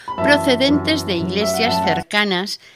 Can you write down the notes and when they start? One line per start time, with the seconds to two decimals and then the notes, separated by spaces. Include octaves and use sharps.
0.08 B5
0.18 F#2 E3 E5 A5
0.67 F#2 E3
1.17 F#2 F#3
1.41 E5
1.54 F#5
1.67 F#2 F#3 E5 A5
1.84 F#5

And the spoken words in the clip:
procedentes de iglesias cercanas